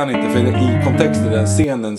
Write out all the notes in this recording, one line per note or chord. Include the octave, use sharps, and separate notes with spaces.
A3 D4
G2
G2 F4
D#4
D3
D4
A3 D#4
G2
G2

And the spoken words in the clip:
han inte, för i kontexten i den scenen